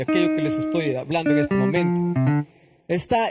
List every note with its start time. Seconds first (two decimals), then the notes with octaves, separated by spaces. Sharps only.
0.08 D#4
1.26 D4
1.51 G3
1.76 F3
2.16 C3
2.27 D3